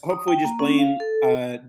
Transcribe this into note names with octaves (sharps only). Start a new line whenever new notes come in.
D#6
G5
A#3
C#4
F5
A4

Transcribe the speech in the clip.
hopefully just blame uh,